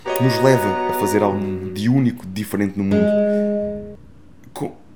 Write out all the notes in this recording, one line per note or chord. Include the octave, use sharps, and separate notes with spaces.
B3 F#4 G4 C#5 D#5 A#5
G#3